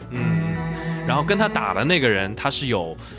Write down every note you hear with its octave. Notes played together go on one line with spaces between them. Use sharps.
E3
A3